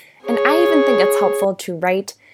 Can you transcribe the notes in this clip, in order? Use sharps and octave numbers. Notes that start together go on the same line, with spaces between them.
G#4 C#5